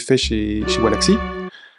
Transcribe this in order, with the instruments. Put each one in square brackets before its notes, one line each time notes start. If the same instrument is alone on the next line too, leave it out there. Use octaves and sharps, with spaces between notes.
[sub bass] C2
[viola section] F#3 F#4 D5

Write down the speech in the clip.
fait chez, chez Walaxy.